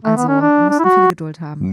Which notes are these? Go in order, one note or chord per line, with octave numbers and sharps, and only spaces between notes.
A3
B3
C#4
D4
D4
E4
F#4